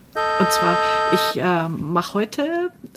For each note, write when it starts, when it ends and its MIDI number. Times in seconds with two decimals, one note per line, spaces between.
0.16 1.30 69
0.16 1.30 75
0.16 1.30 91